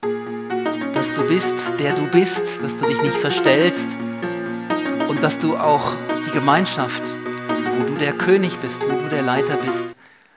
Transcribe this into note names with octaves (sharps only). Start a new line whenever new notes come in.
A#2 G#4
A#2
A#2 F#4
D#4
A#2
C#4
B2 D#4
B2 G#4
B2 F#4
B2 F4
F3 F#4
F3 F#4
F3 G#4
A#2
A#2 A#4
A#4
F3
G#4
F3 F#4
F4
D#4
F3
C#4
A#2
A#2
F3
A#2
F3 D#4
C#4
A#2
D#4
A#2 C#4
A#2
B2
B2
B2 D#4
B2
B2
B2
B2
B2
A#2 D#4
F#4
A#2
G#4
F3
F3
B2
B2
G#4
B2 F#4
B2
B2 G#4
F#4
B2
F4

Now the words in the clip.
dass du bist, der du bist, dass du dich nicht verstellst und dass du auch die Gemeinschaft wo du der König bist, wo du der Leiter bist,